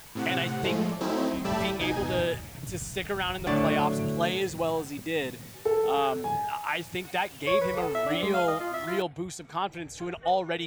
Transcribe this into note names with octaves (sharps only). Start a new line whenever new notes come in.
A2 C3 F#5
A2 F3 G#3 A3
F#3 A3 C4 D#4 E4
A2 G3 G4 E5 A5 B5
B2 D#4 G#5
A2 D3 F#3 D4 D5
A4
G#5
C#5
B4
A4
E5
D4
G#3
F5
D#5
F4
E5
F4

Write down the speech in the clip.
And I think being able to to stick around in the playoffs, play as well as he did, um, I think that gave him a real, real boost of confidence to an already